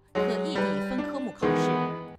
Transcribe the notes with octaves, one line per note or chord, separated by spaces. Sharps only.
F#3 G#3
G3 B4
D4
D#3 E3 G#3 B3